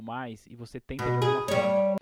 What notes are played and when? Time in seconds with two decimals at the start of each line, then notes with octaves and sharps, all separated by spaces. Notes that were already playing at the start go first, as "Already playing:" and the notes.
0.99 B2
1.22 G#4
1.48 G3 C#5